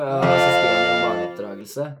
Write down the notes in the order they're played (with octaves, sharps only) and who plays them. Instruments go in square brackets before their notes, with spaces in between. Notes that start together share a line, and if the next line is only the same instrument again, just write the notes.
[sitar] F2 [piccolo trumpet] F5